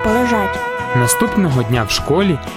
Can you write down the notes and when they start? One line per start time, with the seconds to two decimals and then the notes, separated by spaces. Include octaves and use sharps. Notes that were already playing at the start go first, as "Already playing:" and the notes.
Already playing: B4
0.87 B4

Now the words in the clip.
полежать. Наступного дня в школі